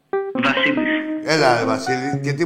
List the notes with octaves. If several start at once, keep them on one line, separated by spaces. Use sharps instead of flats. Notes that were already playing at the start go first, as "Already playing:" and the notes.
G4
C4
C5
D#4
F4
C4
F#5
C#3